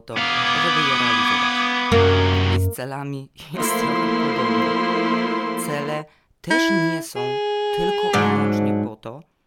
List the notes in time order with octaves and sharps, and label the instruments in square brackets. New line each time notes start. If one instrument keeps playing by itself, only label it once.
[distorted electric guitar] B3 F5 [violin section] D6 D#6 G#6
[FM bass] F#2 [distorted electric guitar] C3 F#3 [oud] A#3
[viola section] F3 A3 A#3 E4 C6
[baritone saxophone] E4
G#4
[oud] G#2 F#3 D4